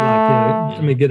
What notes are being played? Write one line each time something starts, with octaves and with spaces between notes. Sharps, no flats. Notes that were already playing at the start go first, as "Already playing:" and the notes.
Already playing: A3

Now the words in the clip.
Like, you know, mm-hmm. let me get